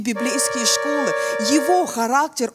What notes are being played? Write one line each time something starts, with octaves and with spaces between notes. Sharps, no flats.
A#4 C#5 D5